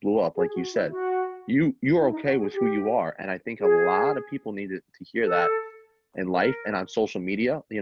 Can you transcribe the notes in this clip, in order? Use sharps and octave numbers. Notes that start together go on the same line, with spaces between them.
G#4
F#4
E4
F#4
E4
D#4
F#4
G#4
G4
G#4
A4
A#4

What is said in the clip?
blew up like you said you you're okay with who you are and i think a lot of people need to to hear that in life and on social media, you